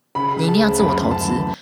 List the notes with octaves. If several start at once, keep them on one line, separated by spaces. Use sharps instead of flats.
C#3 B5
C#3
A5
D2
F#2 B5
F#2
A5
E3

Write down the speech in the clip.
你一定要自我投资，